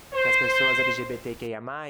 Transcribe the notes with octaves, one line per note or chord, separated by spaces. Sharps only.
C5